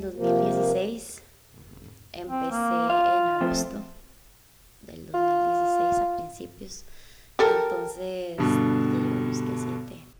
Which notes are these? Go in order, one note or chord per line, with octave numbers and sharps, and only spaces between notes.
C3 F3 A#3
C4
A#3
F4 F5
F2 A3 C4
F4
G4 A4 A#4
G2 B2 D3